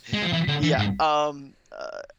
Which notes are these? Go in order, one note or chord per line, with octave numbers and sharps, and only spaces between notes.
G#3
F3
E3
D3
E3
G#2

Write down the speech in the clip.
Yeah. Um, uh,